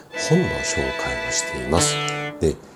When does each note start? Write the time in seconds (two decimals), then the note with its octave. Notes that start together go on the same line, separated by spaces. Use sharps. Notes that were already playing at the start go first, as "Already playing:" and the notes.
0.12 E4 B4 A5
1.77 D3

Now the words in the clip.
本の紹介をしています。で